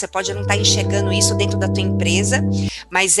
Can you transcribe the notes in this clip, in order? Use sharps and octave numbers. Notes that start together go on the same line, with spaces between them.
A#4
G2 B4
G2 A#4
E4
G2 G4
G3 E4
G2 E4
G2
G2
G2
G3
G2
G2
G2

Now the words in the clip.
Você pode não estar tá enxergando isso dentro da tua empresa, mas